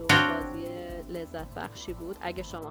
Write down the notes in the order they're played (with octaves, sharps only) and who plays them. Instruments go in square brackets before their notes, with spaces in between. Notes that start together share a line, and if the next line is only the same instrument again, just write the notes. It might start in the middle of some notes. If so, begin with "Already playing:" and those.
[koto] C4 D4 F#4 C#5 F5 G5